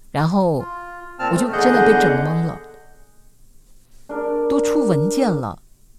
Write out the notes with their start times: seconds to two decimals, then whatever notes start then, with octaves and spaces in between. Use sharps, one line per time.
0.59 F4
1.19 A#2 C4 A5 F6
1.33 A3
1.53 E2 D3 G#4 D#5 F#5 G6
4.09 D4 A#4